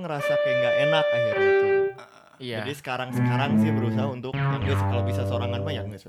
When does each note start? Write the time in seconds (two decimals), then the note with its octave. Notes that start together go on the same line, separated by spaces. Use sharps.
0.20 D5
1.34 G4
3.10 B2
3.49 A2
4.33 C#3
4.62 G2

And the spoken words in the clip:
ngerasa kayak nggak enak akhirnya tuh. Iya. Jadi sekarang-sekarang sih berusaha untuk yang enggak kalau bisa sorangan mah yang enggak